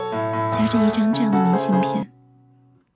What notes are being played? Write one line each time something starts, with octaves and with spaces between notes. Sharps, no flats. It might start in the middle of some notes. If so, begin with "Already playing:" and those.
Already playing: A4 C#5
A2
A2
E2
A3
A3
C#3
C#3 F#4 A4
A4
A3 G#4 C5
C#3 G#4 C5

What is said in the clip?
夹着一张这样的明信片。